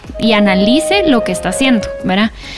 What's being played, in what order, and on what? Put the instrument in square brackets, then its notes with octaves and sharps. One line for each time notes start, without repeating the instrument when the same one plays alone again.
[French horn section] F2 D#3 G#3 D#5
C3 F3 G#3
C#5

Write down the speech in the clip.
y analice lo que está haciendo, ¿verdad?